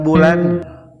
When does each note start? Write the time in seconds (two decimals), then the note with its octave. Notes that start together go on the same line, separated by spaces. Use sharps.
0.15 F3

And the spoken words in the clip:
bulan